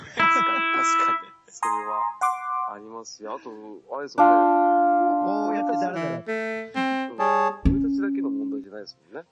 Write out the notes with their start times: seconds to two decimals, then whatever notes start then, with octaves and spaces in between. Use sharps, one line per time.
0.20 E4
1.63 G#5 A#5 C6 D#6
2.21 F#5 C6 D6
4.18 D4 F4
5.95 E3
6.28 A3
6.75 C4
7.19 G3 G#4 C#5 A5
7.65 C#4